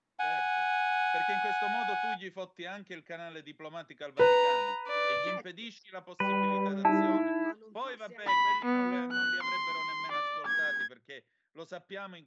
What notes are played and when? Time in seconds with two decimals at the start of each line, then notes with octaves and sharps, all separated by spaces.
0.19 F#5 G#5
4.19 B4 A#5
4.88 D5
6.20 G3 B4
6.85 D#4 E4 A5
8.27 B5
8.65 B3
9.12 F#6
9.43 C6
10.12 D5
10.47 G#6